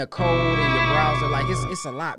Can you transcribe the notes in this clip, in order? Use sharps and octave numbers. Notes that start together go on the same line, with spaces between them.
G1 B2 E4 C#6 D6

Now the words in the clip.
a code in your browser. Like it's it's a lot,